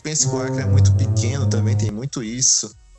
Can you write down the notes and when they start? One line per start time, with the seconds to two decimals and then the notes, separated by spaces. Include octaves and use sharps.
0.22 C3
0.62 G2
0.97 A2
1.40 G#2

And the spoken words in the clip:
Pensa que o Acre é muito pequeno também, tem muito isso.